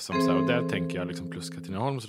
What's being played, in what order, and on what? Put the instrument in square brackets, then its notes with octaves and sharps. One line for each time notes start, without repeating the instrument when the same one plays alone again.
[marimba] E3 C4 G#4 A4 C5